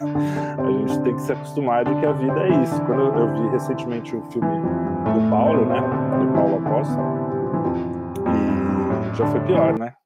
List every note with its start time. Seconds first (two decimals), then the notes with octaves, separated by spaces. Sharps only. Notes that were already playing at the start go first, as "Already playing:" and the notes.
Already playing: D3 D4
0.15 D3 D4
0.36 D3 D4
0.58 C3 C4
0.90 D3 D4
1.86 D3 D4
2.07 D3 D4
2.28 C3 C4
2.49 E3 E4
2.72 D3 D4
2.92 C3 C4
3.14 D3
4.42 E3
4.63 F2 F3
4.85 G2 G3
5.06 A2 A3
5.38 B3
5.46 C4
5.53 B2 B3
5.70 C3 C4
5.83 C4
5.92 D3 D4
6.12 C3 C4
6.34 E3 E4
6.66 D3 D4
6.89 B3
6.98 C3 C4
7.31 G3
7.42 F3
7.53 E3
7.65 F2 F3
8.15 G3
8.26 F2 F3
8.47 G2 G3
8.69 G2 G3
8.90 A2 A3
9.22 D3 D4
9.54 E3 E4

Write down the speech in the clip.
a gente tem que se acostumar de que a vida é isso. Quando eu, vi recentemente o filme do Paulo, né? Do Paulo Apóstolo, e já foi pior, né?